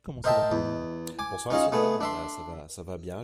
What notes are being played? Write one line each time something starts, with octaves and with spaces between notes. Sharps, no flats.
A#4 C5 D#5 E5 G5 A5
E2
G#5 D6
C#4 D#4 F4 G#4 D#5
A3 B3 G#4
D4 E5 C6